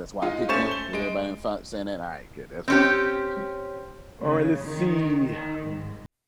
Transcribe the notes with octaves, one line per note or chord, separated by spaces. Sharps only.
G#3 D#4 F4
A3 C#4 C5 C#6 A6 E7
G7
G#3 D7
C4 C#4 G4
C#3
D#3
D#3
G#2